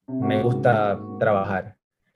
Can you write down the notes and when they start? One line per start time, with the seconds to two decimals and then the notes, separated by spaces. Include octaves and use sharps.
0.08 C3
0.22 A#3 F#4
0.36 C#2
0.51 G#2
0.65 G#2
0.80 A#3
0.95 G#2
1.09 A#3
1.23 F3
1.38 F3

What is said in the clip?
me gusta trabajar.